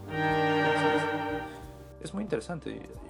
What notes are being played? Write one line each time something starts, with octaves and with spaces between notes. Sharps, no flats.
D#3 D4 A#4 G5